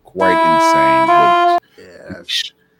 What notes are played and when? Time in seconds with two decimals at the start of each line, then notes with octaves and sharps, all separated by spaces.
0.21 E4
1.08 F4